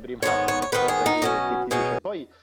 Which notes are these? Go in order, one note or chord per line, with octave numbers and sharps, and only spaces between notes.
G#2 D#3 B3 C#5
C#5
C#5
G#2 D#3 B3 B4
G#4
D#4
B2 F#3 C#4 D#5
B2 F#3 C#4 G#4